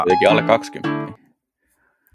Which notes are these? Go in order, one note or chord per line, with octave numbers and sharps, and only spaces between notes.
G#5
E3 A3 D4
D3 A3 E4